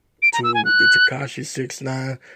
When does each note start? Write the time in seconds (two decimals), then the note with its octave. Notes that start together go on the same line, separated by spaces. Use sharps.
0.22 D7
0.33 A#5
0.44 E6
0.54 G#5
0.65 F#6